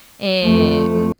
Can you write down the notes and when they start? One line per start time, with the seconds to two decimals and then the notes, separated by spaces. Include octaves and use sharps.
0.43 F2 A3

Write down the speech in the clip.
eh,